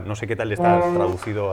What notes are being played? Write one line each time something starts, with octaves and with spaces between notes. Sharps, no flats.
F3